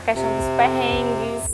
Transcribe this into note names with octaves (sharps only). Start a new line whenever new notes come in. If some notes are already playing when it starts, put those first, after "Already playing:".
C3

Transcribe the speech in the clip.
questão dos perrengues.